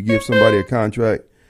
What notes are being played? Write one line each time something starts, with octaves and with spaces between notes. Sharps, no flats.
C#5
C5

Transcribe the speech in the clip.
give somebody a contract.